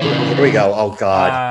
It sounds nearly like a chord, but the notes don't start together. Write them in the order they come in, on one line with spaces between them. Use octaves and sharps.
E3 A#2 C#3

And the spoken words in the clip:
Oh, mind. here we go. Oh God,